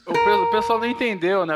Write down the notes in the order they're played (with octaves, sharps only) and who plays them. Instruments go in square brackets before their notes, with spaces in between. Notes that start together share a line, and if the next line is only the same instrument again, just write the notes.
[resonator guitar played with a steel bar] A#4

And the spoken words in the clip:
O, pe- o pessoal não entendeu, né?